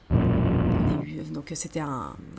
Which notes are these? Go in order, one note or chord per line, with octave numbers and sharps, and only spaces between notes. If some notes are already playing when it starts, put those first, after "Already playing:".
E1 A#1 F#2 A#2